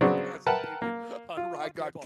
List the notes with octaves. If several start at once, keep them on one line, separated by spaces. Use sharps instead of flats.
C#3 F#3 B3 C4 D4
A#4 B4 E5 F#5 G5 A5
A#3
F4